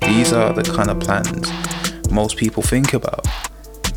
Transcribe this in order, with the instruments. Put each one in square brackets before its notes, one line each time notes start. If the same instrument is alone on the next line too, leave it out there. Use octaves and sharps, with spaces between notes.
[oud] E3 [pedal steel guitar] F3 G5 A5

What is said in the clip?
These are the kind of plans most people think about.